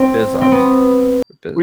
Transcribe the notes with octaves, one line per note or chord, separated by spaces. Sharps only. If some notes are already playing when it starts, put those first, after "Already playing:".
Already playing: C4
C4
B3